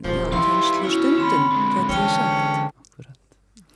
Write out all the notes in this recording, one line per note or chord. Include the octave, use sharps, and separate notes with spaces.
D#1 F3
D#3 G3 D#4 E4 F5 C6
B3 C#4 E4 F#4
D#2 C4 B5
D3 G#3
E3 C#4 G5 A5